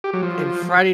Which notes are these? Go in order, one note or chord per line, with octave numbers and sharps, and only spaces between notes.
G4
F#3
F3